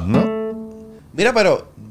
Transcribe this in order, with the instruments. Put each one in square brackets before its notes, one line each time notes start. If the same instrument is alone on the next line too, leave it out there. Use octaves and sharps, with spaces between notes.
[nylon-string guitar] A3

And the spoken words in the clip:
¿No? Mira, pero